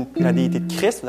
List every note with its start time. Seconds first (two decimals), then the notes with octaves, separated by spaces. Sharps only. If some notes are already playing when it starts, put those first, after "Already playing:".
0.16 F3 E4